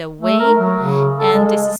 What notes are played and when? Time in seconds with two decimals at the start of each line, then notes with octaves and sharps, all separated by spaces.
0.21 A3
0.40 A#4
0.58 F#3
0.80 C#3
1.19 A4
1.33 G#3